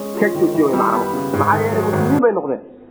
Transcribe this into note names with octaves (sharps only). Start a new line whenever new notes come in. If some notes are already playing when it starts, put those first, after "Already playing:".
Already playing: G#3 C#4
F4
D#3
E3
G3
B3
C#3
G#2
D#3
F#3
G#1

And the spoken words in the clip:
ka joojiy w manaa maxaa yeele muslimiin bay noqdeen